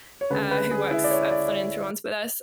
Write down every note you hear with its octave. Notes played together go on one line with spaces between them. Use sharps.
C#5
D2 C#3 G#3 B4
B4
G#4
E4
D5
C#5
D5
D5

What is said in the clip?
Uh, who works at Fluent in Three Months with us?